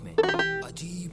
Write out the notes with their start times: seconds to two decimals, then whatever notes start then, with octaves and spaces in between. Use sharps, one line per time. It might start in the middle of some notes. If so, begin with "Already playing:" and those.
0.18 A4
0.23 F#4
0.29 G4
0.34 F4
0.39 G4